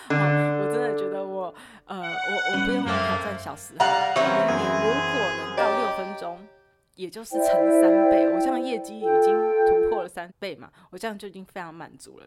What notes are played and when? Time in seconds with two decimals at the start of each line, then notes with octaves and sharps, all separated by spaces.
0.10 D3
2.03 F#5
2.53 G3 C#4 B4
2.85 F#2 A3 A#3 C4 G4 E5
3.80 G3 F5 F#5 A#5 F#6
4.16 E3 C4 C#4 G4 E5 C#6
4.49 F#2 G#4
5.57 G4 C#5 D#5 A#5
7.32 E4 C5 D5 G5
9.01 F4 A4 G5